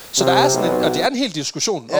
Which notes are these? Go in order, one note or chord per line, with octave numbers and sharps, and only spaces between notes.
C3
B1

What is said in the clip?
Så der er sådan en, og det er en hel diskussion ja.